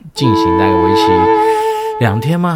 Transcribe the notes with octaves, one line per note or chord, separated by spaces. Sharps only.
E4 A4